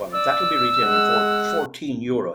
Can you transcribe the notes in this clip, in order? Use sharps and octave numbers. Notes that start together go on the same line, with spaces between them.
D5 E6
G#3 F#5